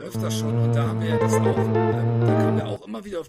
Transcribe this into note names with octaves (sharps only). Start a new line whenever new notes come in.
A2
A#2
A2
A#4
A2 A4 C5
A4 C5
G4 A#4
A2 G4 A#4
F4 A4
A#2
F4
A2 D#4 G4